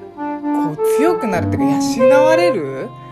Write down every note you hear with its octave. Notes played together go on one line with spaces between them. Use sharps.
D4
D4
A4
A4
G2
C#4
C5
C5